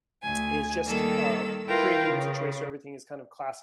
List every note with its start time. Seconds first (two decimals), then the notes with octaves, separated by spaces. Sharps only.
0.22 D2 G#5
0.85 D#3 G3 A#3 A4 E6
1.67 E4 F4 A#4 B4 G5
2.08 C#3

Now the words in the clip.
is just uh, create it in such a way so everything is kind of class